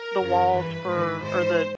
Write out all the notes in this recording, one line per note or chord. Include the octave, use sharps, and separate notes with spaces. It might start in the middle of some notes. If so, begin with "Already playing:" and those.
Already playing: A#4
F#2 C#3 E3
G2 E3 B4
G#2
D#3
G#2 E3 C5